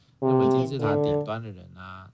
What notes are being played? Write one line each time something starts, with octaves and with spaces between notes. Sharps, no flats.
C3
D3